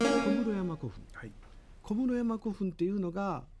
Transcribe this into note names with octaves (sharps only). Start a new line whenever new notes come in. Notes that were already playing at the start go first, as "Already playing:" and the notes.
A#3 C#4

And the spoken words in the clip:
小室山古墳、小室山古墳っていうのが